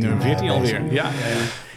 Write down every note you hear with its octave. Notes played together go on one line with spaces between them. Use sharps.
C#3
B2
C#3
D#3
C#3
A#2